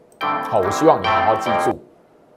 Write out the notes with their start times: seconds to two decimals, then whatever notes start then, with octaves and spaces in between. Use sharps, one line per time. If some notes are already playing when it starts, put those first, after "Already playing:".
0.21 G2 D3 A3 C4 G5
0.63 C2 C3 E3 A#3
1.04 A2 F3 A3 C4 G5
1.46 F2 C3 F3 A#3 G5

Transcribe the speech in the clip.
好，我希望你好好记住。